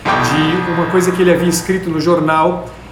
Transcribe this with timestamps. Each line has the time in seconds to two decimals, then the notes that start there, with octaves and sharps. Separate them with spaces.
0.05 C2 F2 B2 G5 D6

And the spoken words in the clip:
de uma coisa que ele havia escrito no jornal